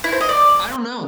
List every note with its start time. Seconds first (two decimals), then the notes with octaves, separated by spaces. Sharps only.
0.04 E4
0.12 C5
0.21 D#5
0.29 D5